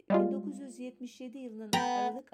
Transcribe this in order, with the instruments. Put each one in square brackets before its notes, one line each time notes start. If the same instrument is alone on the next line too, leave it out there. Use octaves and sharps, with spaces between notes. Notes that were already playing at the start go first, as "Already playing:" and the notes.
[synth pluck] G3 G#3 F4
[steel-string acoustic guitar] B3 [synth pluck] G5 A#5 B5